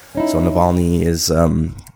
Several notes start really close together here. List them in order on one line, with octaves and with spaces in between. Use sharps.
C#4 D#4 E4